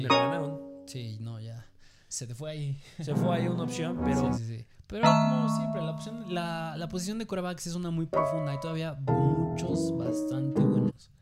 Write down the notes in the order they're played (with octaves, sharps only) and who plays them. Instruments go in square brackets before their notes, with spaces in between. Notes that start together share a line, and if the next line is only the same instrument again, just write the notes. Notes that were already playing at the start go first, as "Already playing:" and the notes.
[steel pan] C#4 A#4 A#5 C#6 D#6
[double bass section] B2 D#3 F3 G3 G#3
B3
D#2 F#3 B3 C#4
[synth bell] D#3 A3 E5 C#6
[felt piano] C#5 D#5 E5 B5 C#6
E1 C2 E4 G#4 F5 A5
F#2 E3
D#4 C#5
B2 D3 D#3 G3 G#3